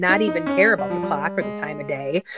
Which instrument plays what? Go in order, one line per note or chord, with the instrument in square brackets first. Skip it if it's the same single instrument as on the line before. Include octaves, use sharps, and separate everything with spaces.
[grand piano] D#4
D#4
C#4
G3
F3
G3
G#3